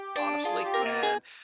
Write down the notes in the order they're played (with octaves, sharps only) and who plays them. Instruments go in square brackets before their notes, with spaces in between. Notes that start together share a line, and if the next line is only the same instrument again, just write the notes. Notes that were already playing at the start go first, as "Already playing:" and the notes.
Already playing: [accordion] G4
[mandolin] D4
[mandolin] F4 [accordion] G#4
[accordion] G4
[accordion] C4 [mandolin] A#4
[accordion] A#3
[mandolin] G#4